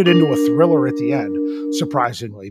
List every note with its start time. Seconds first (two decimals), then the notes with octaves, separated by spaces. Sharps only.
0.06 D4 A#4